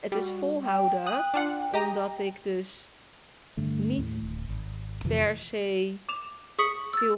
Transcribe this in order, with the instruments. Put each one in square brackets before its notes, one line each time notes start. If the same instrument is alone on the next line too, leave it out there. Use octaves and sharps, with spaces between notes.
[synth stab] G3 [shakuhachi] F#4
[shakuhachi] G5
[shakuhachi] G5 [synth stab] D#6 F#6
[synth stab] D4 F4 F#5
G4 D#5 A#5
[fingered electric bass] G2 D3 A3
D#2 A2
D1
G#1
F2 C3 E3 F3
[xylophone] D6 E7 F7
G#4 C#6 D#6 B6 C#7 F#7
E6 A6